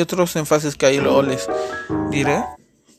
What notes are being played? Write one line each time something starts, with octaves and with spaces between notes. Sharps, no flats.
G2 C3 G#3 C#4 D4 E7
A#4 C#5 E5
F#4 G4 A#4 D#5
E6 G#6
D#2 G#2 D#3
D5 F#5 G5 A5 B5 C6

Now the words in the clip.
otros énfasis que ahí luego les diré